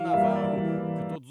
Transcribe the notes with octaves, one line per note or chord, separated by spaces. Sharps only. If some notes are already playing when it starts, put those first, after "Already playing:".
Already playing: E3 F5
G3 A#3 E5
D5
E3